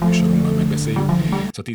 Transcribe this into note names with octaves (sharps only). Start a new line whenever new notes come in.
F3 A3
D3
A3
D3
D3
G2
D3 G3
D3 F3
E3
G3 A3